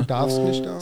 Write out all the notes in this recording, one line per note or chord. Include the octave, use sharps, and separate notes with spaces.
C3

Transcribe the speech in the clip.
Du darfst nicht da.